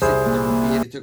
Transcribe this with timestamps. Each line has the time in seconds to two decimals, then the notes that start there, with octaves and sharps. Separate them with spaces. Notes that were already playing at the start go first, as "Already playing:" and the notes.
0.02 C2 G#4 C5
0.26 A#2
0.49 A#2